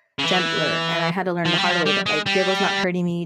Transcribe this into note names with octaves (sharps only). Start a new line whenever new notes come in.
C#3
E3
F3
G3
F3
G3
G#3
G3